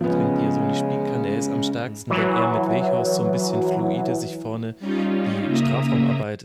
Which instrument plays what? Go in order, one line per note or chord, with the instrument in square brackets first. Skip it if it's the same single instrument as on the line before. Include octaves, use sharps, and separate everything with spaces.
[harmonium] C#3 G#3 C#4 [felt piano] F3 B3
[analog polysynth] E3 F#3
[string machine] G3 C#4 D#4 F4
C#3 A#3 E5 A#5 D#6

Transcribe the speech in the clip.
gedrängt, die er so nicht spielen kann. Er ist am stärksten, mhm. wenn er mit Wehorst so ein bisschen fluide sich vorne die Strafraumarbeit